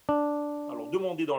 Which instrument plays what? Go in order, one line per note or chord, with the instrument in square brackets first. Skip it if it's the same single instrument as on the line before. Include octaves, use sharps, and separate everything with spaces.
[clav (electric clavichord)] D4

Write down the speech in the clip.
alors demandez dans